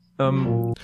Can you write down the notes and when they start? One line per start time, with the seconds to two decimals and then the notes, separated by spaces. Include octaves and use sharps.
0.24 F#3
0.45 A#2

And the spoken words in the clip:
Ähm,